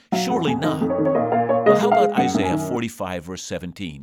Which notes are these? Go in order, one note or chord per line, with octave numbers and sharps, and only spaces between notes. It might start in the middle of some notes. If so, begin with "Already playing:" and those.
F#3 F5
F2 F#5
F2 G#5
D#3 D#5
F2
C#5
D#3
C#5
A#2 D#5
A#2 F5
A#2 C#5
G#3 D#5
G#3
F5
G#3
F#2 F#5
F#2
G#5
D#3